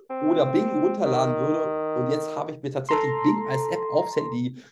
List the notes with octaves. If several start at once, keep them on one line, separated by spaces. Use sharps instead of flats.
C4
D#3
A4 A#5 C6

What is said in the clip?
oder Bing runterladen würde. Und jetzt habe ich mir tatsächlich Bing als App aufs Handy